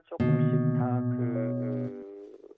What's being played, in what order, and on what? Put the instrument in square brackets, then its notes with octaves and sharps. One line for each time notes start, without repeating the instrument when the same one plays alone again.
[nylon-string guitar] B2 [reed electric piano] D3 D#3 A#3
[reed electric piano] A#2
C#5